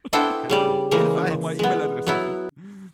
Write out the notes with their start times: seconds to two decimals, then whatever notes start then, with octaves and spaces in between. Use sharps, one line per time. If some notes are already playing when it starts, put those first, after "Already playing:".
0.13 B3 D4 E4 A4 C5 G5
0.49 C#3 G3 D5
0.91 C#3 E3 G#3 A#3
1.59 G#3 B3
2.07 F#3 B3 E4